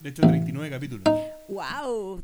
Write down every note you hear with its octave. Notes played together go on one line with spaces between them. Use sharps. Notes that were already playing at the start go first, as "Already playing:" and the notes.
A1
D#4